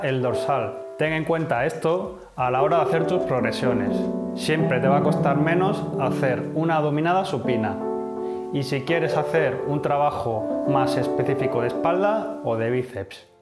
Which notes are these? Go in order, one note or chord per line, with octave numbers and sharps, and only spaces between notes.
A4
E4 G4
F#4
G4
F#4
G4
D4 F#4
D4
C4 E4
A3 C4
G3 B3
F#3 A3
E3 G3
D3 F#3
E3
E3
D3
E3
G3
D3 F#3
A3 C4
F#4 A4
F#4 A4
F#4 A4
D5
A4 C5
G4 B4
F#4 A4
E4
D4
C4 E4
D4 F#4
F#4 A4
G4
F#4
E4 G4
F#4 A4
D4 F#4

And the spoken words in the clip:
el dorsal. Ten en cuenta esto a la hora de hacer tus progresiones. Siempre te va a costar menos hacer una dominada supina. Y si quieres hacer un trabajo más específico de espalda o de bíceps.